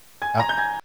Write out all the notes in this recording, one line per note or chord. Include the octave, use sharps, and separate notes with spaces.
G#5 G#6
A#5 A#6
G6
G#5 G#6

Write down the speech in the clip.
Ja,